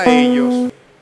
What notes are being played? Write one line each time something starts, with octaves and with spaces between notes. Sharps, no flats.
B3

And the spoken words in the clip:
a ellos